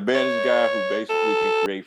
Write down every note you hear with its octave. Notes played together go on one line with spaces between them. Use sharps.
C#5
A4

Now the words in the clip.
bandage guy who basically can create